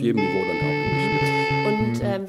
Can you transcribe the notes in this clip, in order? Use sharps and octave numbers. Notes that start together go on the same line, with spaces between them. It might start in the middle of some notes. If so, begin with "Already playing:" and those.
Already playing: C#3
A4
D3
A#2
C#3
D3
C#3
C#3
A#2
A#2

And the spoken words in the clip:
jedem Niveau dann auch irgendwie mhm. schwierig. Und ähm,